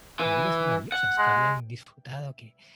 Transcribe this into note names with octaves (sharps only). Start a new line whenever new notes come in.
E3
F#5
G#3